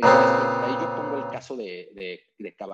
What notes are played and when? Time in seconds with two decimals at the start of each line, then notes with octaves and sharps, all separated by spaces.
0.03 A#2 C#3 B3 C4